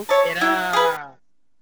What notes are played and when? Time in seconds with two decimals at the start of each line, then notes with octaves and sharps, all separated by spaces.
0.09 C#5 E5 A5
0.41 E4
0.73 G#4 B4